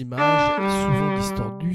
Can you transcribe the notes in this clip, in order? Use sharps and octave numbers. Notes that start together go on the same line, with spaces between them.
D4
G3